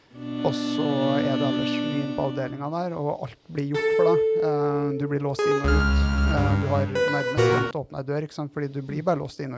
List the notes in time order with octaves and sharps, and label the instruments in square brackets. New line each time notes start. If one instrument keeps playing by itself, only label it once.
[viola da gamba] B2 D4
[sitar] A4
[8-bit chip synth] G#4
C#2 F6
G2
B4
A#2 F#4 A#4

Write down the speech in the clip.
Og så er du ellers mye inne på avdelinga der, og alt blir gjort for deg. Uh, du blir låst inn og ut. Uh, du har nærmest glemt å åpne ei dør, fordi du blir bare låst inn